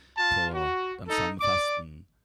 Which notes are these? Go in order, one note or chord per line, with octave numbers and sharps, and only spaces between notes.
F4 A5
F#4
D#4 A4
D5 D6